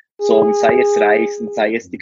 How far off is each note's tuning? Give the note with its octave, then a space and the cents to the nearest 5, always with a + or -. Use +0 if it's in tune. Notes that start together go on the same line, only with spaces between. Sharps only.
G#4 -20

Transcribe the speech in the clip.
sollen, sei es Reisen, sei es die mhm.